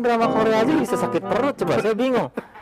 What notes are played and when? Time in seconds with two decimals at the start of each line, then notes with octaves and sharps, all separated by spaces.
0.21 E2 C3 D#3 G3 C4
0.53 E2 C3 D#3 G3 C4
0.88 A#2 G3 B3
1.20 A#2 G3 B3
1.54 D3 F#3 A3 C4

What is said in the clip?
drama Korea aja bisa sakit perut coba saya bingung